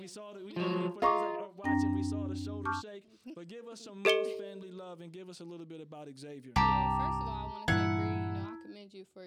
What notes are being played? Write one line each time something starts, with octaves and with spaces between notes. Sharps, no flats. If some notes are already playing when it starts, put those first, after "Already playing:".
F3 F#3
F4 G#4 D#5 F5 A#5 C#6 D6
F#2 C4 D4 G5 A#5 A#6
A5 C#6 D6 F6 G6
G4 A4 D#5 C#7 G7
C2 G2 G4 A5 A#5
G2 A#2 E3 E4 F#5 G#6